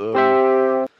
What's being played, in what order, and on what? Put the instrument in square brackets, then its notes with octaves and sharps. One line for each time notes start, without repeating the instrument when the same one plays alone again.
[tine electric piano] C4 C5 E5 [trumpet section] G4